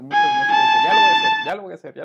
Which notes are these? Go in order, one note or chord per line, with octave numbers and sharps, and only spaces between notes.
G#5
A5
A5